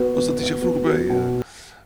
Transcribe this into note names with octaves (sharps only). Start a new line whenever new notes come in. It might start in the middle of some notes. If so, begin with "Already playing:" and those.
Already playing: B3 F#4
B3
B3
B3
F#4
B2